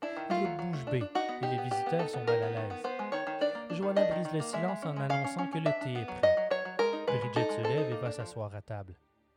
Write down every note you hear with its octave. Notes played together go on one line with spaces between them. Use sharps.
D4 E4
D#3
A3 F4
F#3
F#3
A3
D4
D4
D#4 F#4
B3
D#4 G4
B3
B3 G4
B3
D#4 A4
B3
D#3 A#4
B3
D#3
B3
B3 C5
G#3
D#3 C#5
D#3
D4 D5
A#3
D4
D#3
D4 D#5
D#3
D#3
A#3
G#3 E5
G#3
C#4
G#3
C#4 F5
C#4
C#4
C#4
D4 E5
D4
B3
F#3
F#3 D#5
F#3
F#3 C#5
F#3
G#3 A#4
D#4
G#3 B4
G#3
D#4 A4
G#3
C4 A4
D#4
A#3
D4
F3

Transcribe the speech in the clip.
Il est bouche bée et les visiteurs sont mal à l'aise. Joanna brise le silence en annonçant que le thé est prêt. Bridget se lève et va s'asseoir à table.